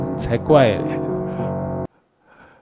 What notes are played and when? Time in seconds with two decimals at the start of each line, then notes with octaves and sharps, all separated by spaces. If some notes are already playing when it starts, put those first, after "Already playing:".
Already playing: F#1 F#2 D#3
0.19 F#1
0.49 F#1
0.79 D#3
1.09 F#2
1.39 F#1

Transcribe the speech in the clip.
才怪嘞！